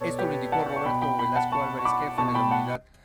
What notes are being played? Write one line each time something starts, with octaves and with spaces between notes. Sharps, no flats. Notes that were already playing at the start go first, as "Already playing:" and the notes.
Already playing: B2 A4 B4 C#5 D5
G4 B4
F#5 A5
C#6
B2 G5 B5
G5 B5
G5 B5
F#5 A5
A5 C#6
C#6
B5 D6
B2 A5 C#6
C#6
G5 B5
F#5 A5